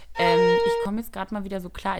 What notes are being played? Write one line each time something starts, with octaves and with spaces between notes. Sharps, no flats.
A#4